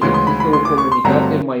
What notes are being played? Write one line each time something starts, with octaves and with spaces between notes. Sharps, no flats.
D2 C#3 E3 G#3 C6
C6
B5
B5
C6
D6
C#6
C6
G2 D3 F#3 A3 C4 A#5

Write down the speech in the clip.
există o comunitate mai